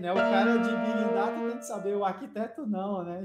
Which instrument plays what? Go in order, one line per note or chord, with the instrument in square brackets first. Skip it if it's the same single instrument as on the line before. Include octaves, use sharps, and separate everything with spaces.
[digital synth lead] A#3 [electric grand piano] D5 E5 F6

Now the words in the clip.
né? O cara de Big Data tem que saber, o arquiteto não, né?